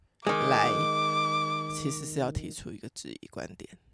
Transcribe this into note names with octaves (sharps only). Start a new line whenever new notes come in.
D#3 G#3 D6